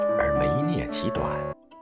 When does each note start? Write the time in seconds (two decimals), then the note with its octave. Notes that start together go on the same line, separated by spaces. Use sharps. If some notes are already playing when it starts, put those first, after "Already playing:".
Already playing: G#3 D5
0.09 A2
0.35 D3
0.62 D4
0.89 A3 C#5
1.15 D2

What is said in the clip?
而没灭其短，